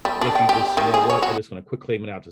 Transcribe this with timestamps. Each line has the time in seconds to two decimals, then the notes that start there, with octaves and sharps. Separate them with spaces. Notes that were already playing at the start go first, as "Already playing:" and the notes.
0.05 G3
0.21 D4
0.35 G5
0.49 G4
0.77 D#3
0.94 G#4
1.10 C#5
1.22 F#4